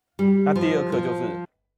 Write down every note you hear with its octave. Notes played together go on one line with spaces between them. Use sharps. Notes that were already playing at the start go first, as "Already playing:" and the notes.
G3
F3
F3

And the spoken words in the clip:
那第二课就是，